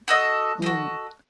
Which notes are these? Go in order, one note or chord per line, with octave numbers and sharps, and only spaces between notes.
F#4 A4 D#5
F#4 A4 D#5